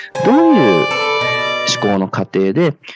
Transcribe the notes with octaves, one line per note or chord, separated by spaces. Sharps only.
C5 G#5
D5
A4 B4
B2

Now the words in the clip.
どういう思考の過程で、